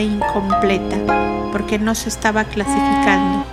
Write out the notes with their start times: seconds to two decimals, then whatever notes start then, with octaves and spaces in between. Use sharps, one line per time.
0.21 D#3 E3 F#4 D5 A5 A#5
0.50 G#2 F5 D#6
1.09 F4 C5 G#5 F6
2.64 C#4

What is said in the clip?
incompleta porque no se estaba clasificando,